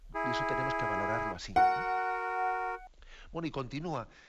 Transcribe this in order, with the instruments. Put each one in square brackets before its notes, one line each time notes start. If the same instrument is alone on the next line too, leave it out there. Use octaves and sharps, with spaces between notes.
[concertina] E4 G#4
[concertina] F#4 A#4 [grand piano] F#5